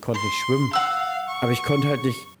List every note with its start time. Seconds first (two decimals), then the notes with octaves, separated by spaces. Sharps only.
0.14 C6
0.73 F5 F#5 E6
1.29 C#6